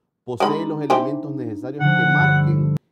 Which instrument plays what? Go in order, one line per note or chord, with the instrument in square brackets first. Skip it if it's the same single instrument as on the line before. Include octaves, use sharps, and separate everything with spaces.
[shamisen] G#3 B5 [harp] D4 D#4
[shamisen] E3 C4 G4
[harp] D3 F3 [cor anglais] F#5
[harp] G2 A4